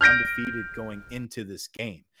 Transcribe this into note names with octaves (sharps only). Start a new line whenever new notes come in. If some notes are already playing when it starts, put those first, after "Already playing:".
F6 G6 A#6 D7